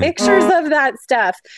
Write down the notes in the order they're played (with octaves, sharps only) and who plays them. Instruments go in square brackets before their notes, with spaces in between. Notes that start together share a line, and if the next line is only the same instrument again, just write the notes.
[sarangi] G#3 [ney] B3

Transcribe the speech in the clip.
pictures of that stuff.